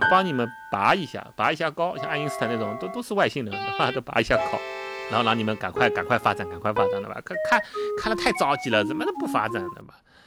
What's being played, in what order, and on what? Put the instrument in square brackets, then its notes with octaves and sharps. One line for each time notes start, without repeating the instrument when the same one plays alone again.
[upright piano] A5 F#6 G6
[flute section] G4 E5 F5 C#6
[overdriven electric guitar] G4
[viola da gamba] G4 A4 C5 [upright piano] E5 G#5
[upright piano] G#4
B4
[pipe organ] D#5
G#4
F4
F#5
D#4
C#4
F4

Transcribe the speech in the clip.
帮你们拔一下，拔一下高，像爱因斯坦那种都都是外星人，对吧？都拔一下高。然后让你们赶快赶快发展，赶快发展，对吧？看看看的太着急了，怎么都不发展，对吧？